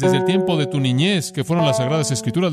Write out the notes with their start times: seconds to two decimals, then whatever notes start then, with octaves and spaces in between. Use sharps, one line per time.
0.03 F#3
1.59 A3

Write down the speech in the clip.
desde el tiempo de tu niñez que fueron las sagradas escrituras,